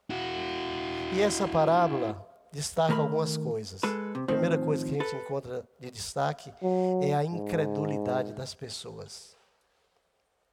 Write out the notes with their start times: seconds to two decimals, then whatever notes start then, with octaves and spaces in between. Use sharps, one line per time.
0.10 E4 F#4
2.89 D#3 A3 A#4 A#5 B5
3.83 G#3 A4 B4
4.15 C3
4.28 A2 D#3 F3 C4
5.00 A4 B4
6.63 F#3
7.32 G#2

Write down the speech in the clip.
E essa parábola destaca algumas coisas. A primeira coisa que a gente encontra de destaque é a incredulidade das pessoas.